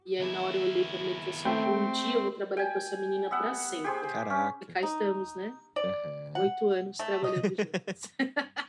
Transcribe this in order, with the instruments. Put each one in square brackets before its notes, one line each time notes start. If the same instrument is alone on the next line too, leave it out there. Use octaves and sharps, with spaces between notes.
[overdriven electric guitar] D#2 E4
[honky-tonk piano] A3 G5 [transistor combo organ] C4
[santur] G5 G#5
B3 E5 F#5
G4 G#4 C5
C#4
[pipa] D#4
D5
F#5
A3
D#5